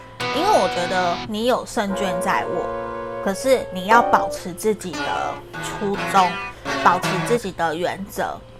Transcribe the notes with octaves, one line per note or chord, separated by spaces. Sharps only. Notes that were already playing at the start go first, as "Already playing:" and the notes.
B2 E3 B3 F#5
C#3 A#3 F4 A#4 B4 C#5 G5
C#4 D4 F#4 C5 D#5 F#5 G5
C#3 D4
D#2
E2 F#3
G3 B3
C3 A3 F#4
B2 D#3 F#3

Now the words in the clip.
因为我觉得你有胜券在握，可是你要保持自己的初衷，保持自己的原则，